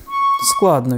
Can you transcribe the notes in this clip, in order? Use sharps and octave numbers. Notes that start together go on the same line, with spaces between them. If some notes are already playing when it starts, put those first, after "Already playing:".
C#6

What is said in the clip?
складно